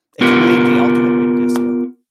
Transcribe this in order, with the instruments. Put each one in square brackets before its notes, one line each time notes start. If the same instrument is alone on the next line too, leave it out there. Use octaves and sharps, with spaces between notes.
[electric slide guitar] B3 F4 G4 A#4